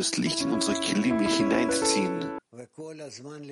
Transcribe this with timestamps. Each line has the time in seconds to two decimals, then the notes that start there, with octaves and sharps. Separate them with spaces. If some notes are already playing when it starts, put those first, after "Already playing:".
Already playing: E4
0.27 E4
0.41 C#4
0.54 E4
0.68 E4
1.11 E4
1.26 E4
1.40 C#4
1.53 E4
1.69 B4
1.82 A4